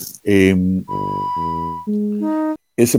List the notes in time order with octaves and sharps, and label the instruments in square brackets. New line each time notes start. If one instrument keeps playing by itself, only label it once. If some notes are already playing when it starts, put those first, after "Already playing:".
[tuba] G1 [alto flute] B5
[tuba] E2
G#3
[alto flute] D#4